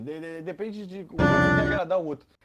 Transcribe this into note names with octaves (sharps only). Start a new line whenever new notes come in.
C2 F2 C#3 D4